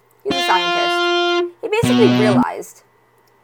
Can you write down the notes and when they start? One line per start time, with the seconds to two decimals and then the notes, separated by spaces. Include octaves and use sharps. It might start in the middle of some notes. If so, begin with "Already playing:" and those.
0.31 F4
1.84 B2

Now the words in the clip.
He's a scientist. He basically realized